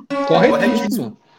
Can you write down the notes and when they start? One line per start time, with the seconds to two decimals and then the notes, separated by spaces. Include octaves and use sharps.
0.10 C#4
0.34 A#3
0.60 A#3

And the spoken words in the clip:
Né? Corretíssimo.